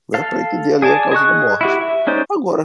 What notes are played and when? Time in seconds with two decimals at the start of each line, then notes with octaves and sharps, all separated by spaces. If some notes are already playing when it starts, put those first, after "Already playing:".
0.14 A4 F5
0.82 G#4 D5 G#5 A5
1.11 G#4 D#5 C#6 F#6
1.61 E4 F#4 G4
1.81 E5
2.07 G#3 C#4 D#4 C5 D5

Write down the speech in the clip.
né, para entender ali a causa da morte. Agora,